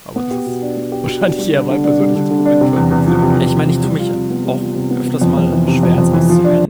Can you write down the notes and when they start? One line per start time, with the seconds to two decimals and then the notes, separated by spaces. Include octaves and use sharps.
0.16 B3
0.31 G4
0.46 B2
0.62 D4
0.77 B3
0.92 G4
1.08 B2
1.23 D4
1.38 G3
1.54 D3
1.70 D3
1.84 D4
2.00 G3
2.15 D3
2.31 D3
2.45 D4
2.61 C3
2.76 E2
2.91 E2
3.07 F3
3.22 C3
3.38 E2
3.53 E2
3.68 F3
3.84 G3
3.99 F4
4.14 C3
4.30 B3
4.45 G3
4.60 F4
4.76 C3
4.91 B3
5.06 C3
5.21 F2
5.37 F2
5.52 E3
5.68 C3
5.83 F2
5.98 F2
6.13 E3
6.29 F3
6.44 D4